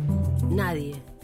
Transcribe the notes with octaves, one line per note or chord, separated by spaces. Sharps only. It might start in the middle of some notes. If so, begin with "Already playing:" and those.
Already playing: D3
F2 G3
C3
F2 B3